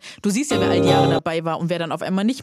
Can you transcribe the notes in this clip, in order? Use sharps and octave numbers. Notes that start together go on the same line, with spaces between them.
D#2 G#2 C#4 F4 D#6
C#3 F4 G4